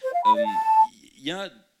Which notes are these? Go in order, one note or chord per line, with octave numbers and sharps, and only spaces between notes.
C5
F5
B5
D5
A5